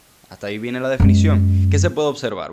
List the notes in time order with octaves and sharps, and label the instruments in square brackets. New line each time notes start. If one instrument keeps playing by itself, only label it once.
[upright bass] F#2 G#3